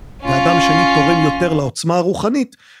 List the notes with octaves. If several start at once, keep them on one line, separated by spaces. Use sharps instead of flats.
C#4 F4